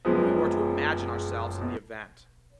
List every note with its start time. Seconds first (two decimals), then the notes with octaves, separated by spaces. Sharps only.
0.05 F#1 F#2 F3 G#3 B3
1.61 B2